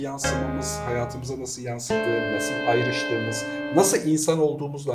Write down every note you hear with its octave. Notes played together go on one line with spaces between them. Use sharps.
D#2 A#2 G#3 C#4 C5
C#3 A3 D4 C5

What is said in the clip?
yansımamız, hayatımıza nasıl yansıdığı, nasıl ayrıştığımız, nasıl insan olduğumuzla